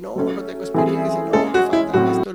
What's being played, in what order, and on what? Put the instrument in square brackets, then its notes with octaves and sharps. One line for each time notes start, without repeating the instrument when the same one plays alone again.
[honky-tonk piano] F#3 A3 C#4
E3 A3 C4 E4 G#4
[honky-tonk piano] G#3 C#4 G#4 [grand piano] A4
[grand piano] F#4
E4
[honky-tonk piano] A2 F#3 C4 [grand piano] F#4